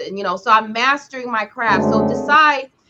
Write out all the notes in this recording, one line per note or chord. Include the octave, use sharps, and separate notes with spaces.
F#2 D3 F#3 G#3 A3 C4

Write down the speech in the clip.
And you know, so I'm mastering my craft. So decide